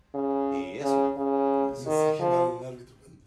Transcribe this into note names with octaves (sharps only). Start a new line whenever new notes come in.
C#3
C#3
C#3
D#3
F3